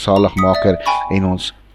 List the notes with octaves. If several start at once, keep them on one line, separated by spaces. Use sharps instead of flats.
A#5
D#6 B6 C#7
D5 E5 A6
G5 G#5 B5 C#6